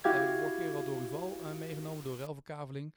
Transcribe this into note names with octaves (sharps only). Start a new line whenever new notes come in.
E4 F#4 G4 F5 G#6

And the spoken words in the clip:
Eh, we hebben vorige keer al Dorival uh, meegenomen, door ruilverkaveling.